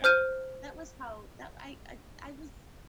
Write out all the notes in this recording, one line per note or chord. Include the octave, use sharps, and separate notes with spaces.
C5 F6 G6 D#7